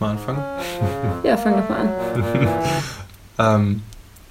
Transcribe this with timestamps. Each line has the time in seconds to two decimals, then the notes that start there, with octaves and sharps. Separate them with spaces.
0.10 G#2
0.33 C#4
0.57 F3
0.79 C#3
1.03 F2
1.26 A#3
1.50 A3
1.73 F#3
1.96 A#2
2.20 A#2
2.43 E3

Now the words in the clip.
mal anfangen? ja, fang doch mal an. ähm,